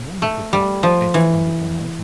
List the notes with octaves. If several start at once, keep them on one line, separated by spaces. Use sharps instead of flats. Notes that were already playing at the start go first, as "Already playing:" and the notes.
A3
G3
F3
E3